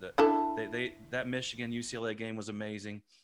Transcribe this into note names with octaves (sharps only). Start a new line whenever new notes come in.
D4 E4 A4